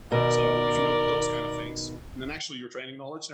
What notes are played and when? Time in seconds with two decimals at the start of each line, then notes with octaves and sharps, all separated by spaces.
0.12 B2 D#3 A#4 D5